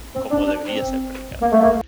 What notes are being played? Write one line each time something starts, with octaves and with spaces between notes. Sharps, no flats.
C4
D4
D4
C4
A#3
A3
A#3